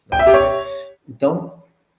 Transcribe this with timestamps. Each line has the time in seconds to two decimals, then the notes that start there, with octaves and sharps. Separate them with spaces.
0.12 G5
0.19 E5
0.27 G4
0.34 C#5